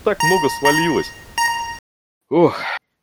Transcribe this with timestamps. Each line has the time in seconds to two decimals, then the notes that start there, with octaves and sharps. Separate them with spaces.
0.20 A#5
0.65 A#5
1.38 A#5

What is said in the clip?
так много свалилось. Ох.